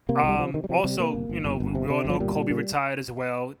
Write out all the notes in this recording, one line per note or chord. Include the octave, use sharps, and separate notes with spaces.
C3 A#3
C2
G3
C3 F3
C3 D#3
G3
C3 F3
C3 G3
C3 A#3
G1
G1
G1
G1
C3
C3
G1 F3
A#2 G3
A#2
A#2